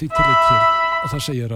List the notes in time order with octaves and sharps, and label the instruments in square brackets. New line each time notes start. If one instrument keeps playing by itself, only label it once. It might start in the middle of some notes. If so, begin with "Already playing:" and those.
[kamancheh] E5 B5